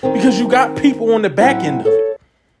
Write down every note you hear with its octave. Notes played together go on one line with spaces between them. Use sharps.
D#3 C4
A2 F#3 C4 E4 E5 F#5
A4 C#5